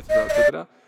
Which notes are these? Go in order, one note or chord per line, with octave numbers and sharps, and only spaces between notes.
D#5
D#5
D5